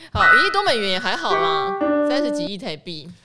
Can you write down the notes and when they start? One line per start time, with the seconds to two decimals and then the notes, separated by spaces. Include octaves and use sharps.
0.19 D#6 E6 F#6 A#6 B6
1.30 G4 C#6
1.81 D4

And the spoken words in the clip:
好，一亿多美元也还好啦，三十几亿台币，